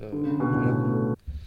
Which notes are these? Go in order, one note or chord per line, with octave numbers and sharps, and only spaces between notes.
D3
C#3
B2
A2
B2
A3